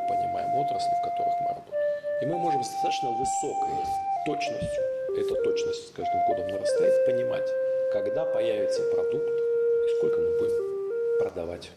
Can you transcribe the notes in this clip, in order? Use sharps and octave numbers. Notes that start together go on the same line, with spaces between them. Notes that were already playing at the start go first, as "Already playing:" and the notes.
Already playing: F5
D5
D5
G5
F5
D5
C5
G4
C5
A#4
F5
D5
D5
C5
A#4
C5
A#4
G4
A#4